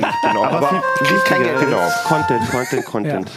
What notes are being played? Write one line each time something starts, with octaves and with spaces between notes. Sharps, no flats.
A#5
C#5
C5
A#4
F5
A5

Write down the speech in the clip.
Nein, genau. Aber, viel kriegt kein Geld. Genau, ist Content, Content, Ja, Content.